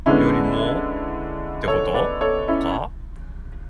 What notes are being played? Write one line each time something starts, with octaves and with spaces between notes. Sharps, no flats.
D3 G#3 B3 C#4 E4
A4 C#5
B4 D5
A4 C#5
C#4 E4